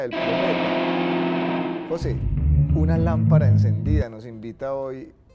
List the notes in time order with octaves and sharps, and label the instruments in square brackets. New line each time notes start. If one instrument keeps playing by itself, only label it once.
[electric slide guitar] F3 C4 D#4 E4
[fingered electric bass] C2
G1
D2
C#3
E2
A2
D#3
G#2
C#2